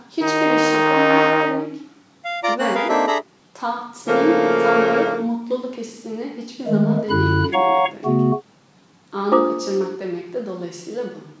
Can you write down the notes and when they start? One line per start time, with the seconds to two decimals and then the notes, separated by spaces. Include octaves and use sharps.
0.22 D#3 D#4
2.25 F5
2.43 F4 D5 A#5 D6
2.59 A#3 C#4 F#6
2.75 G#4 A#4 B4 F5
2.89 A#3 C4 D4 D#4 A4 E5
3.07 D4 G#4 A4 E5 A#5 B5
4.07 C#3 F3 A3 A#3
6.67 D#3 G#3 A3
7.10 F#2 D3 E4 B5 F#6
7.53 C#5 F5 F#5 A#5 C#6
8.05 C#3 A3 B3 F#4
9.32 D4 F4 C5 A#5 D6 D#6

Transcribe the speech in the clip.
hiçbir iş yapamamak demek ve tatmin, tamlık, mutluluk hissini hiçbir zaman deneyimleyememek. Anı kaçırmak demek de dolayısıyla bu.